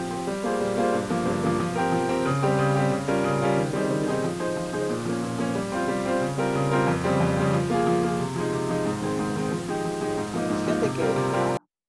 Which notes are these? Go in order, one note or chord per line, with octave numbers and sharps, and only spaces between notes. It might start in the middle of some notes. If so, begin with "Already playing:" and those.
Already playing: F3 C4 G4
C4 G4
G3
A#3 F4 G#4 C5
G3
A#3 F4 G#4 C5
G2
F3 A#3
G2
F3 A#3
F3
C4 G4 A#4
F3
C4 G4 A#4
C#3
G3 C4 G4
C#3
G3 C4 G4
C#3
G3 C#4 F4 A#4
C#3
G3 C#4 F4 A#4
D#3
G3 C4 D#4 G#4
D#3
G3 C4 D#4 G#4
F3
G#3 D#4 G#4 C5
F3
G#3 D#4 G#4 C5
A#2
F3 A#3 C#4
A#2
F3 A#3 C#4
G3
C4 F4 C5
G3
C4 F4 C5
C#3
G3 C4 F4 A#4
C#3
G3 C4 F4 A#4
F2
C#3 G3 C4
F2
C#3 G3 C4
F3
A#3 F4 G#4
F3
A#3 F4 G#4
C3
F3 G#3 D#4
C3
F3 G#3 D#4
G#2
D#3 G#3 C4
G#2
D#3 G#3 C4
F3
G#3 D#4 G4
F3
G#3 D#4 G4
G#2
F3 A#3 D#4
G#2
F3 A#3 D#4
C3
G3 C4 F4 A#4
C3
G3 C4 F4 A#4